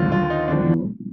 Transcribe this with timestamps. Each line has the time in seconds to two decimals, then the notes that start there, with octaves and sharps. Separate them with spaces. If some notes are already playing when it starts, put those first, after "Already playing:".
Already playing: D#2 D3 F3 F4
0.12 F4
0.30 D#4
0.48 D#2 D3 F3 D4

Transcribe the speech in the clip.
uh,